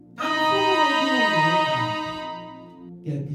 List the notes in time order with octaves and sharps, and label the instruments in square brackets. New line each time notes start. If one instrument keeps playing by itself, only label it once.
[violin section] D#4 A#5 B5 [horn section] D#5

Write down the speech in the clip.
angifuni okunye wegadi kepha